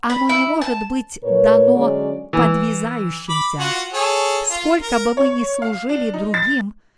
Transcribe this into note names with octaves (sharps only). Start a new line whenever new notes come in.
B5
E4
A5
A#2 A#4 B4 C#5
D3 F#3 G#3 C#4 D5
E3
B5 D6
F4 F#4 F#5
G#4 A4 C#5
F4
A#4
C#5
F5
D4
D#4
A6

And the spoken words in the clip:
оно не может быть дано подвязающимся. Сколько бы мы ни служили другим,